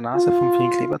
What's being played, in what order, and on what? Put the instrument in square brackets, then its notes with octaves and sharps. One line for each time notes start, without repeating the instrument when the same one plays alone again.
[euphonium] F4